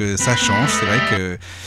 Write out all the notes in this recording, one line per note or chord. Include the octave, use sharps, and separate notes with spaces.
C4 B4
A#3 B4
G#3 B4
A3 E5
D#5
G3 E5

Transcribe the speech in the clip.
euh, ça change, c'est vrai que